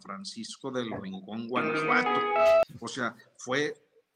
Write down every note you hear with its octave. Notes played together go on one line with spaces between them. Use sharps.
D#3
D#3
B3
G#4
E5